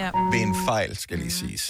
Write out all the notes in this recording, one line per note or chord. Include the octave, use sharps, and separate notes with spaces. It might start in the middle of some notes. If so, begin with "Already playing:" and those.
F#3 A#5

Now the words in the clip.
Ja. Ved en fejl, skal lige siges.